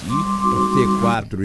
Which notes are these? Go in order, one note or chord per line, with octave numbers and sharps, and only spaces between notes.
G3 C6 D6
C4 D#4 F#4 C6 D6
G3